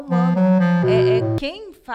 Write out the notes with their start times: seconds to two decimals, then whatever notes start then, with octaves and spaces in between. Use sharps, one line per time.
0.11 F3
0.36 F#3
0.60 F3
0.83 B2
1.20 A2